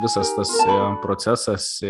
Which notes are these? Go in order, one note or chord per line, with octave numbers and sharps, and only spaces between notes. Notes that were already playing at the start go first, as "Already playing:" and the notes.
Already playing: G#5
D#4 G4 A#4
F4 A#4
A5
B5
D4 F#4 A4